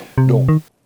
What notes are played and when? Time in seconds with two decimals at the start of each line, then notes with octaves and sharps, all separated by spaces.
0.18 C3
0.49 D#3